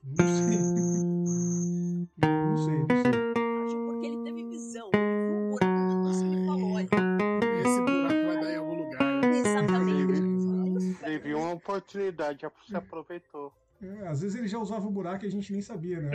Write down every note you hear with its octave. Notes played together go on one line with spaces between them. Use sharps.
F3
D#3
B3
B3
A#3
A#3
G#3
F#3
G#3
F#3
G#3
A#3
B3
C#4
D#4
C#4
B3
G#3
F#3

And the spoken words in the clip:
Não sei. não sei, não sei. Ágil porque ele teve visão. Ele viu um buraco minúsculo e ele falou: olha. Esse buraco vai dar em algum lugar, né? Exatamente. Ele, ele viu uma oportunidade, já se aproveitou. É, às vezes ele já usava o buraco e a gente nem sabia, né?